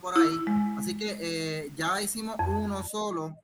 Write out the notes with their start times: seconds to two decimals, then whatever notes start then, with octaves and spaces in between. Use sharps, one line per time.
0.16 E4
0.47 G#3
2.39 F2